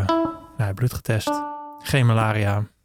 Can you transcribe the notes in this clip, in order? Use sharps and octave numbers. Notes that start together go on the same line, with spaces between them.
E4
D4